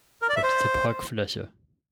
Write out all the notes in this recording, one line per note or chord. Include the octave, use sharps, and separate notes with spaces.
A#4
D5
E5
C5